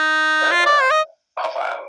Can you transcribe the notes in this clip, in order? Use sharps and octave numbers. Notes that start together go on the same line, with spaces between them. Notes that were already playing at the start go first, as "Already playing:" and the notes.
Already playing: D#4
F4
D5
C5
D#5